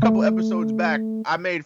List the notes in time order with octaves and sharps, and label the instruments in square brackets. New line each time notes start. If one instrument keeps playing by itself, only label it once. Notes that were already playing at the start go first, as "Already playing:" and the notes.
[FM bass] A3